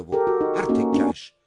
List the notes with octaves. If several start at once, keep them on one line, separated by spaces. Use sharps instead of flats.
G4 A4 A#4
F#4
D#4
A#3 C#4 D#4 F#4
B3 C#4 D4